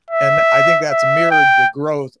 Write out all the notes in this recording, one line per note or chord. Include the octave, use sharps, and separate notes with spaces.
E5
E5
G5